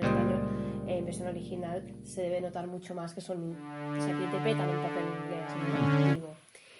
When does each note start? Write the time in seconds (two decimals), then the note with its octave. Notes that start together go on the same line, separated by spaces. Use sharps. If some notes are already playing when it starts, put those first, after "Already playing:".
0.02 C#2 A#2 G3 C5 D#5
3.48 D3
5.37 D3 C#4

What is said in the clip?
español, en versión original se debe notar mucho más que son, o sea, que interpretan un papel inglés, ¿no? Digo.